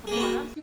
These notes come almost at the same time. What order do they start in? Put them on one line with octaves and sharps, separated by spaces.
G#4 A#3 B3 F#4